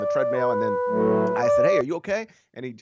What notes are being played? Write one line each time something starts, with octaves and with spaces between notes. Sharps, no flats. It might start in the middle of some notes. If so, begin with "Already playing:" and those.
Already playing: D5
B4
A2 F#3 A3
D5